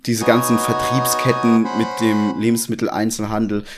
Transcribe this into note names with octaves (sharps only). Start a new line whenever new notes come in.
B3 D#4 F#4 C#5 D#5 G#5
C#4 C5 F#5 B5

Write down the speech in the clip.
diese ganzen Vertriebsketten mit dem Lebensmitteleinzelhandel,